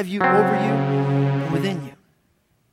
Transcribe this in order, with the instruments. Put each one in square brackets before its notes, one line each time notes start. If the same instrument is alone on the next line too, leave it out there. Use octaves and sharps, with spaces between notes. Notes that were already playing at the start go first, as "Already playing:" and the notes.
[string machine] C#3 [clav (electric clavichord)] F#3 C4